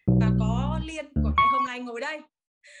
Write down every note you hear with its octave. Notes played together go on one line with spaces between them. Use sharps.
B1
D2
C#6